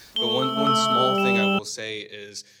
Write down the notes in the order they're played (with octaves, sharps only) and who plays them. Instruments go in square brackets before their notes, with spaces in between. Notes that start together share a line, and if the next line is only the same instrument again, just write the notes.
[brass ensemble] A3 [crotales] G7
[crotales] E6
[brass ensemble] A3
[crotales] E6
[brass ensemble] G3 [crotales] E6
[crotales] E7
G7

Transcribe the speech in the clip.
But one, one small thing I will say is,